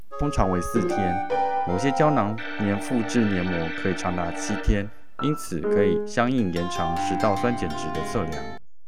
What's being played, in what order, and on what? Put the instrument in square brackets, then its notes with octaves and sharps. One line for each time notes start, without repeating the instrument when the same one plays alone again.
[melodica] G#4 C#5
[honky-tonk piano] F3
[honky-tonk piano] D4 [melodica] F#5 G5
[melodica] A#4 D5 [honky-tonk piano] B4 G5
[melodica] C4 A#4 F5
[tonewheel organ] D4 A#4 E5 F#5 G5 A5
[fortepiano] E6
G#3
[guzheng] G#5
F4
G4
G2
C5
C3
F4
G#3
A4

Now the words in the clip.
通常为四天。某些胶囊粘附至黏膜可以长达七天，因此可以相应延长食道酸碱值的测量。